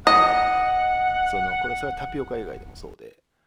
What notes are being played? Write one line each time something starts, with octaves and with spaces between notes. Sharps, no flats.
D#5 F#5